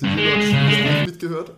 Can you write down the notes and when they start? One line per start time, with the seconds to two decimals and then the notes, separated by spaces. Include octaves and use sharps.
0.04 G2
0.17 G#3
0.36 G#3
0.53 C#3
0.67 G#3
0.85 D2 D4